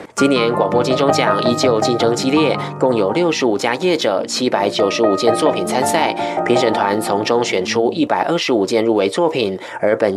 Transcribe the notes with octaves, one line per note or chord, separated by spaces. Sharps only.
G3 D6 F6
D#3 C6 D#6
G3 A5 C6
D#3 D5
D4 D#5
D#3 D#5 G5
D#3 D#5
D#3 D#5
D3 D#5
D3 D#5 G5
D3 F5 A5
G3
D3 A#5 D6
D3 C6 D#6
D4
D4 A5 C6
A#3 G5 A#5
F3
D4
D4
F3
D4
A#3
A#3
F3 D5
F3
D#5
D4
D#5
D4
F3 D#5 G5
F3 D#5 G5
A3
D4 F5 A5
F3 G5 A#5
D4 F5 A5
F3 D#5 G5
A#3 D#5 G5
A#3 F5 A5
F3
G5
D4 F5 A5
F3
A3
A2
D#4